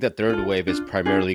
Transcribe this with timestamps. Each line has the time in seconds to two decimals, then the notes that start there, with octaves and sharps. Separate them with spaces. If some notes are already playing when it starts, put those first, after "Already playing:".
0.30 F4 A4
0.67 D4 F4
1.05 D4 F4 G#4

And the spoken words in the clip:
the third wave is primarily